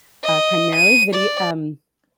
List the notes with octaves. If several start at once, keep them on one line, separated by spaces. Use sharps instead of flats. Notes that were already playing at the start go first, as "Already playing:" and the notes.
D#5
D#7
D5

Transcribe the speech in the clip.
uh, primarily video. Um,